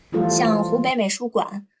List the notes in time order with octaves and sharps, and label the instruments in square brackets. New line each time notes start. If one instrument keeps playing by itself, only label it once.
[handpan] E3 F3 G3 A3 F4 A4